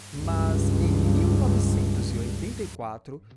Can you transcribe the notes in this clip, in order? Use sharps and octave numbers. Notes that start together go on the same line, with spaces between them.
C#2 G2